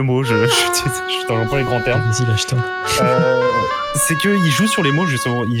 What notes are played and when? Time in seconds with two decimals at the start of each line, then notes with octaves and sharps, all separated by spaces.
0.24 A#4
0.53 F4
0.83 F#4
2.56 F#4
2.84 A4
3.13 A#4
3.42 C5
3.71 D5
4.00 C#5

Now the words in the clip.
mots, je, je, j'emploie les grands termes. Vas-y, lâche-toi. C'est qu'il joue sur les mots, justement. Il